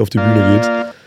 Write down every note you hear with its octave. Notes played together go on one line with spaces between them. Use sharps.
A#3 F4 D5